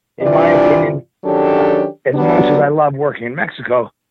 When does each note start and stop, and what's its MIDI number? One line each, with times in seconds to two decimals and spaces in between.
0.21 0.94 43
0.21 0.94 48
0.21 0.94 52
0.21 0.94 62
0.21 0.94 65
0.21 0.94 74
1.24 1.86 51
1.24 1.86 54
1.24 1.86 61
1.24 1.86 62
1.24 1.86 67
1.24 1.86 69
2.15 2.62 54
2.15 2.62 55
2.15 2.62 59
2.15 2.62 62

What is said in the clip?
in my opinion, uh, as much as I love working in Mexico,